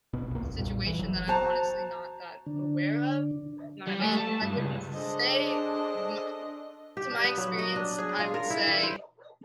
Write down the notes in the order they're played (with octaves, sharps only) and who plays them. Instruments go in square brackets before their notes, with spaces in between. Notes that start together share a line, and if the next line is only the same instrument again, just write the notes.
[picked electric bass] D1 G#1 B2 B3
C2 A#3
B1 F2
B1 A#2 G3
E3
F#1 F#3
[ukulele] F#4 C5 A5 A#5
[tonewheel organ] D3 D4
[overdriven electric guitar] G3
A3
A5
G2
C#2
[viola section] D4 [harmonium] G#4 A4 C5 [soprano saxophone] D#5
[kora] G4
D4
B3
F#3
D#5
D4
G#4
F4
A#4
E4
E3
C5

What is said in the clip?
situation that I'm honestly not that aware of. Um, I would say, to my experience, I would say,